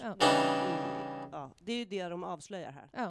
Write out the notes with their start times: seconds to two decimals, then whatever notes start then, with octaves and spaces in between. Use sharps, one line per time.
0.21 C#3 E3 G3 D4 D#4